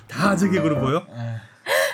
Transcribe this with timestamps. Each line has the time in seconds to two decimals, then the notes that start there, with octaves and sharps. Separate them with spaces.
0.25 E2
0.42 G#2
0.57 D5
0.76 D#1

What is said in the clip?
다 아재 개그로 보여?